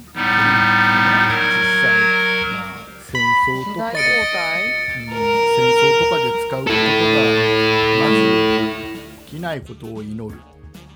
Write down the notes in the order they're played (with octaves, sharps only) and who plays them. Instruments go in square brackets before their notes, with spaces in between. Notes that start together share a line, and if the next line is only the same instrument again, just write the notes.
[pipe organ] A2 G3 B3 D#4
F#3 A#4 G#6
[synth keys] B5
[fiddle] D#5 [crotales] A6 C#7 D7
[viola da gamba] A#4
[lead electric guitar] E4 A4